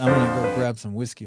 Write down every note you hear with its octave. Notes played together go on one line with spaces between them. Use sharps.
F2 D3 F3 C5
B4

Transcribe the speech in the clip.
I'm gonna go grab some whiskey.